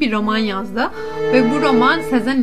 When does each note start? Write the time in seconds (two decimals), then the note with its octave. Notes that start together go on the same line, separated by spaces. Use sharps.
0.18 B3
0.93 D#3 A4